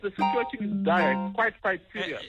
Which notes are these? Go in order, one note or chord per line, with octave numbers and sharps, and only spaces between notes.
G3 G#4 C5 G5 A#5
G#3
G3
F4 C5 G5 A#5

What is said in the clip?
The situation is dire. It's quite, quite serious.